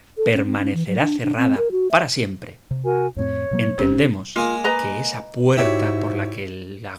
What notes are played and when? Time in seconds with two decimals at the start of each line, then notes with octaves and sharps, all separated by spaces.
0.17 A4
0.34 C#4
0.46 C4
0.59 C#4
0.74 E3
0.88 F#3
1.00 D4
1.23 D4
1.37 C4
1.57 A#4
1.71 F#4
1.91 E5
2.71 C3
2.83 F#4 A#4 G#5
3.16 F2 A2 C4 C#5
3.51 B2 F#3 A#3
3.78 F#1 A2 C4 C#4 G4 C5
4.36 G#3 A#3 F4 G#4
4.64 B4 D#5 A#5
5.57 G#2 E4 F#4 G4 C#5 E5